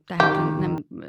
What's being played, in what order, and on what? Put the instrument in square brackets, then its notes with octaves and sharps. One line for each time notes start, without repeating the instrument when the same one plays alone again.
[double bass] D#3 [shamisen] G4